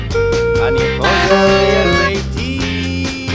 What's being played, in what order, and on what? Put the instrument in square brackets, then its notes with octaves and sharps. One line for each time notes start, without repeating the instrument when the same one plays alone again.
[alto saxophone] A#4
[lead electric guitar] F4 G4
[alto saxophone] G3 [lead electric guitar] C#5
[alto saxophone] F3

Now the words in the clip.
אני חוזר לי אל ביתי,